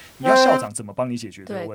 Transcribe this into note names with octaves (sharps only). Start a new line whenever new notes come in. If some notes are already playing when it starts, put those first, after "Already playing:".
C4